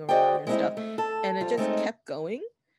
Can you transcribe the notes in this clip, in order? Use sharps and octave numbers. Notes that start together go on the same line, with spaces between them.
F#4 G#4 C5 D5 D#5 G5
G#3 A3 C4 C#4 D#4 E4
A3
A4
F2 G3 F4
G#3 A3 C4 C#4 D#4